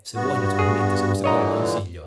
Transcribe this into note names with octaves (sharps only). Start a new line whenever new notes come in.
G2 B3 F#4
G#4
A#2 D3 E3 C#5 D#5 A#5